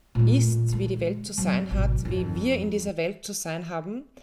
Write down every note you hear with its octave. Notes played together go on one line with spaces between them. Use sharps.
A#2 A3
D3 G#3
F#3 C4
G#1 B2
F2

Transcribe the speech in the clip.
ist, wie die Welt zu sein hat, wie wir in dieser Welt zu sein haben.